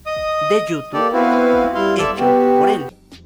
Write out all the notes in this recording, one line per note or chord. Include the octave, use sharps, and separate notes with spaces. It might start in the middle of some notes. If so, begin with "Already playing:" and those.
D#5 D#6
A#3 G4 A4 D5
B3 C4 E4 F#4 B4 F5
G3 E4 F5 C6
A4 D5 E5
B3 F#4 G4